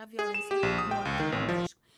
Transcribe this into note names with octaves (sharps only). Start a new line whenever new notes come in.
G#4
E7
G4
A#1
D#6
G5
C#2
D#3
A1
F3